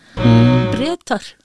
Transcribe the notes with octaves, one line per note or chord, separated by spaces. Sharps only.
A#1 F#3 D#4